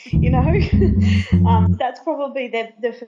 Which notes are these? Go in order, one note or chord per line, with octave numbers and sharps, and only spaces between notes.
E1 D2 E3
C2 F#2 C3 G#3
F#2 G#3
F#2 F3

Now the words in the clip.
You know, um, that's probably the, the